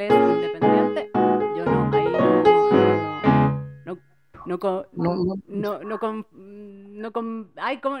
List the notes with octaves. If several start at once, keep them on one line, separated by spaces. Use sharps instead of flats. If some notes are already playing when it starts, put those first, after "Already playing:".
A#2 A#3 C#4 G#4
A#2 G#3 B3 D#4 G#4
A#2 G#3 B3 D#4 F#4
G#4
D#2 C#3 G#3 A#4
G#4
A#4
D#5
A#2 F#3 B3 D#4 C#5
G#4
G#2 F#3 B3
E2 C#3 G#3